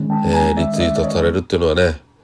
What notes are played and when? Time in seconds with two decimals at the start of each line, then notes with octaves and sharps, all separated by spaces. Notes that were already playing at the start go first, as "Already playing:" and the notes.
Already playing: D#3 G#3 C#4
0.10 G5 A5
0.33 G#5 A#5
0.57 D5 E5
0.76 D#5
0.80 D5 E5
0.96 D5
1.03 C#5 D#5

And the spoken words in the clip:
えーリツイートされるっていうのはね、